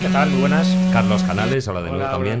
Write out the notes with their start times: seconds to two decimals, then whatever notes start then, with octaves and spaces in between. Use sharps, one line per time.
0.02 F#3
1.38 F#3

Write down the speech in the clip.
¿Qué tal? Muy buenas. Carlos Canales, hola de nuevo Hola, también.